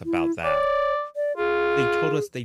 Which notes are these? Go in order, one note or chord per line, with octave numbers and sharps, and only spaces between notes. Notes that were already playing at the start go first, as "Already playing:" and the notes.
E4
C#5 D5
D5
F4 G#4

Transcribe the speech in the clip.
about that. They told us they